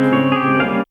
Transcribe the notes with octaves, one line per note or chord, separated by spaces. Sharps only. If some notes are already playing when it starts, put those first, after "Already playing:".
Already playing: C#3 G#3 C4
C#5
G#4
G4
G3 A#3 C#4 F5